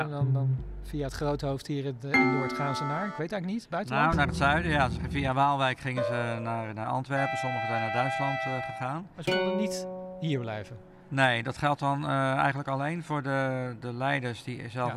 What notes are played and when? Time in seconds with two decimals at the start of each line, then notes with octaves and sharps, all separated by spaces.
0.21 C3
0.59 G1
2.14 B3 C4 D4 F#4 A4 E5 G5 C7
4.12 A#1 D#2 E3 F#3
5.96 B4 C5 D5 D#5
7.17 E5 G5
9.27 F#3 F#5